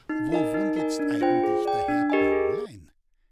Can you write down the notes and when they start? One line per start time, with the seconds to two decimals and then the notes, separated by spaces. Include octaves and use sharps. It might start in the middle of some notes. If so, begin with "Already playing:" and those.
0.09 D#4
0.32 A#4 D#5 G#5
0.54 D#4
0.76 A#4 D#5 G#5
0.99 D4
1.21 F4 C5 G5
1.44 G#4
1.65 D5 G5
1.88 D4
2.10 G4 A#4 D#5 G#5
2.32 G#4